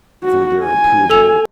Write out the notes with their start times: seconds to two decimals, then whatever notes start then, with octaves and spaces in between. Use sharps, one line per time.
0.23 F#4
0.64 G#5
1.10 A4 E6 F7